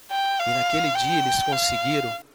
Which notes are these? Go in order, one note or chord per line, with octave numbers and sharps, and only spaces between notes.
G5
F5
G5
F5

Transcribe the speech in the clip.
E naquele dia eles conseguiram